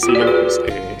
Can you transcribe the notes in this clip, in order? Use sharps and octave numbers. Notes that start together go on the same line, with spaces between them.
F4
F#4
D5
G#4
B4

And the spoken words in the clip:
siguen pues eh,